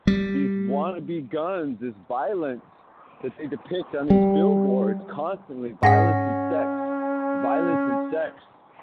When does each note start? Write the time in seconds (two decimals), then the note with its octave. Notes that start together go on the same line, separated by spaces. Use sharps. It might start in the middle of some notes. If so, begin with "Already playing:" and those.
0.07 G3
4.10 G3
5.83 G#2 C#4 G#4 F#5 A#6 B6